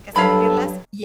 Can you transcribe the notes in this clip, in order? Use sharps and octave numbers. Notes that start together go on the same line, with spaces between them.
G2 F#3 A4 F5 B5